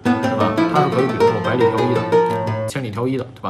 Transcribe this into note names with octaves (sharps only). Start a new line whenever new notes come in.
A2 B3
A2 C4
A3 D#4
F3 E4
F3 F#4
A3
G4
A3
A#4
F3
A2 C5
A2 A#4
A2 G#4
F3 A4
F3 A#4
A2
A2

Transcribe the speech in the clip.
对吧？它是可以，比如说百里挑一的，千里挑一的，对吧？